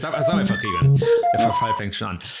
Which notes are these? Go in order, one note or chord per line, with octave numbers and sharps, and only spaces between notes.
E5
G3
A6
C#6
C#3
A#4
F5
B5